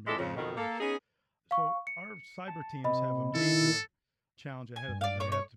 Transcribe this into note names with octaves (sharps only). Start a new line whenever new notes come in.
F2 E3 G#3 A4 D5 E5
F2 C#3
F2 B2 D#3
A#3 A4
B3 C#4 D#4 G#4
F5 C#6
C#7
A5
C3 D#5 B5
D#3 E4 A4
G#5
G2
D5 F5
C#5 D6
C#5